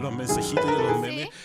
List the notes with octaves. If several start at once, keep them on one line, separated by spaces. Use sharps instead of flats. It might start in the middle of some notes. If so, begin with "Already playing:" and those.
Already playing: G2 D3
F#2 D#3 G#4
B4
A#4
A4
D#3 G#4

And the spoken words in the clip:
los mensajitos y a los memes,